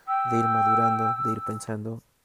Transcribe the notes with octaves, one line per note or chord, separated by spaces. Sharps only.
G5 E6